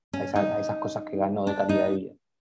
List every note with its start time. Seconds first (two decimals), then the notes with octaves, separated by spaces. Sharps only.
0.13 C#4
0.36 D#4
1.47 D4
1.69 D#4